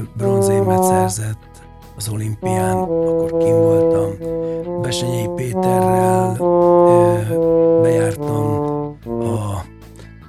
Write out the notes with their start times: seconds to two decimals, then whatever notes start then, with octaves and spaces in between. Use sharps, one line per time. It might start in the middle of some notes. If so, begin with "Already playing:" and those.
0.22 G3
0.66 F#3
2.43 F#3
2.87 E3
3.32 E3
4.19 E3
4.64 F3
5.52 F#3
6.40 F3
7.29 E3
8.18 D3
9.06 A#2